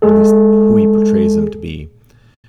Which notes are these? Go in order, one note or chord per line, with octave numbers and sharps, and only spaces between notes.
G#3 G#4 A4